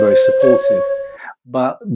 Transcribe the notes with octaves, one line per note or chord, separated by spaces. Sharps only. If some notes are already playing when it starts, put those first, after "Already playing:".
Already playing: C5
C#5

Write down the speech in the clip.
very supportive, but